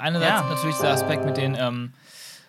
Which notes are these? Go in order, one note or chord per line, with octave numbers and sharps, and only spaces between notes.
C4 D5
G#2 C3 D#4 G4 G5 G#5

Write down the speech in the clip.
Einerseits ja. natürlich der Aspekt mit den ähm,